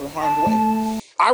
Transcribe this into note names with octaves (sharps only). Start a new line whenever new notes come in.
A5
A3